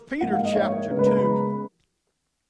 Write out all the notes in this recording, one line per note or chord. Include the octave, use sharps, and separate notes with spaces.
G#2 F3 A#3 F#5
F5
D#5
C#5
A#4
C#3 G#3 B3 A#4
B4
A#5
B5